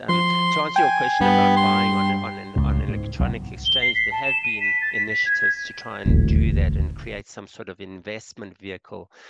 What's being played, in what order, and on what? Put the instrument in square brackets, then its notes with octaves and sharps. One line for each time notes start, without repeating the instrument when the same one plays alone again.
[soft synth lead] F3 [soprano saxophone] C6
[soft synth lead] G5 [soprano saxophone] G#5
[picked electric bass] G2 [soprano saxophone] B3
[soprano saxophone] C6
[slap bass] C#2 A2
G#2
B1 A#2
[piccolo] G7
C7
B6
A5
E7
D#7
B6
A6
B6
B6
G#6
G#6
[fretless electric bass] D#1 A1 D2